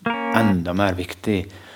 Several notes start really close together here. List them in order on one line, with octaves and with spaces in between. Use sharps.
A#3 A#4 C#4